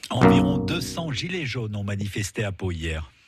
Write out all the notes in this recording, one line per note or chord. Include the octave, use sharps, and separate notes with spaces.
B1 F#2 A#3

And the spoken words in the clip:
Environ 200 gilets jaunes ont manifesté à Pau hier.